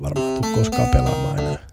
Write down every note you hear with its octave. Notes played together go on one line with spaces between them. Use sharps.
C3
A3
B3
D#3
D2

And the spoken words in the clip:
varmaan tule koskaan pelaamaan enää.